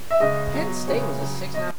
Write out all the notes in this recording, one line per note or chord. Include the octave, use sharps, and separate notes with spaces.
E5
C#3 G#3 D#5
B2 F#3
C#3 E3 G#3 C#5
C#3 F#3
B2 D#5